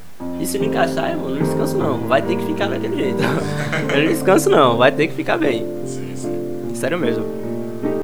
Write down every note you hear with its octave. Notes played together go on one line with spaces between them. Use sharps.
F2
D#3 A3 C4 G4
F2
D#3 A3 C4 G4
A2
G3 A#3
A2
G3 A#3
D3
A3 C4
D3
A3 C4
C3
F3 A3 D4 F4
C3
F3 A3 D4 F4
A#2
A3 D#4 G4
A#2
A3 D#4 G4